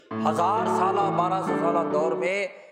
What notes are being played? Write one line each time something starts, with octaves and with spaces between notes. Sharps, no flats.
A2
F#3 A3
E3
G3 D4 A4
F#3